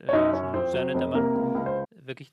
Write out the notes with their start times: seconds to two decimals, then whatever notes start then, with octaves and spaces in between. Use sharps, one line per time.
0.09 C#5
0.13 F#2 D#4 D#5
0.33 F#2 C#4 C#5
0.54 F2 C4 C5
0.73 F#3
0.94 F1
1.14 C3 A#3 A#4
1.35 C#2
1.55 C#2
1.66 C5